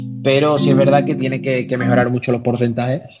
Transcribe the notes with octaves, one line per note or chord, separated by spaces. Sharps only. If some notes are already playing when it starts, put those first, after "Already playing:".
Already playing: B2 G#3 C4
D3 G3 C4 F4
B2 G3 C4